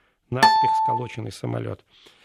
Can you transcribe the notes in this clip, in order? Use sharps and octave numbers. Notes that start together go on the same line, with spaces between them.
A5